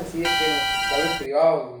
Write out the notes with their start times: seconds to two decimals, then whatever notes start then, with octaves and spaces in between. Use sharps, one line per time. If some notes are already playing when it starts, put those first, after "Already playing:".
0.25 G5 B5 F6